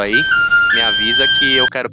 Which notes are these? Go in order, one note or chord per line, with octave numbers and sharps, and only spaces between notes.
G6
F6
F6
A6
G6